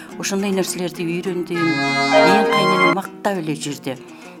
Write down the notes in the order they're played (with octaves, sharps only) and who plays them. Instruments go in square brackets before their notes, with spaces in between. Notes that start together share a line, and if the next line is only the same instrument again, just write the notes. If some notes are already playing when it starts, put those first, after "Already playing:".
[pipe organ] C#3 [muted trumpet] G#4
[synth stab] A#4 D#5 G5
[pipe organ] D#3 C#4 [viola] C6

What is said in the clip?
ошондой нерселерди үйрөндүм. Кийин кайненем мактап эле жүрдү